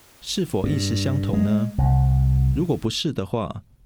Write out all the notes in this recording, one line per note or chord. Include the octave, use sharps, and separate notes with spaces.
G2
G#3
C2